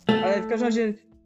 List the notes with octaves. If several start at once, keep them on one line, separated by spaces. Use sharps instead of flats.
A3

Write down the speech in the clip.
Ale w każdym razie